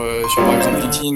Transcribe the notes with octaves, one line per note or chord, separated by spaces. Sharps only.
C6
A#2 G3 A#3 B3 C#4
C5 D#5
D3